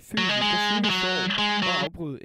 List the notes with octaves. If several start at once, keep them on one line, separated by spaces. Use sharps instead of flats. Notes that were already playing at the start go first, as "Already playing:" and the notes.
F#3
G#3
G#3
G#3
F#3
G#3
F#3